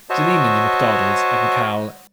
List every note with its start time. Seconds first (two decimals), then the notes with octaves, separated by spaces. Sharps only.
0.10 F#4 C5 C#5 D#5 E5 A5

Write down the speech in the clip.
dwi ddim mynd i McDonald's ac yn cael